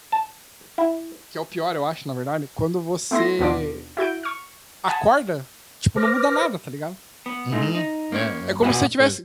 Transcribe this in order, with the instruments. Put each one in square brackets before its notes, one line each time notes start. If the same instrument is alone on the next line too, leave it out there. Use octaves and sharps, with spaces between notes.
[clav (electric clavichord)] A5
E4
[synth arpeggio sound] A3 B3 E4 C6 A#6
D#2 B2 B3 D4 F4 D6
E4 F#4 G6 D7
C#6 F6
F#5 G#5 A5 B5 D#6
[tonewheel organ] B4 C5 D6 F6 A#6
[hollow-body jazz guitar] B3
G#2 A3 D#4
D#4
A#3 C#4 C#5
F#4 B4 C5 F5 F#5 G#5